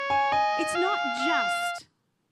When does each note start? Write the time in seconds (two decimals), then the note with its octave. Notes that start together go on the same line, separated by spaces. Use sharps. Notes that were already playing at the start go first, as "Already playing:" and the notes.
Already playing: C#5
0.10 G#5
0.32 D#5 G#5
0.75 F5
1.19 F5